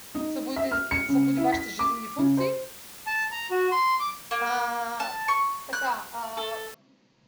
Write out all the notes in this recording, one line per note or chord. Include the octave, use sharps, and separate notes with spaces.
D#4
E5
F6
C#7
C#3
E4
B6
D6
C#3
C5
A5
A#5
F#4
C6
D6
A#3
A5
C#6
F#6
A4